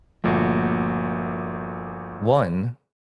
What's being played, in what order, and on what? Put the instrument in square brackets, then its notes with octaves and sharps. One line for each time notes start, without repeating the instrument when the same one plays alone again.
[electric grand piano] G1 A#2 A3 [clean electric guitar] F3 A#3 F#4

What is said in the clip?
One,